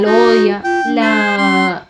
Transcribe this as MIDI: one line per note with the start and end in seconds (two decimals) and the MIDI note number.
0.05 0.44 63
0.05 0.51 66
0.64 0.84 65
0.64 0.91 79
0.85 1.19 62
1.01 1.37 72
1.37 1.65 61
1.37 1.68 84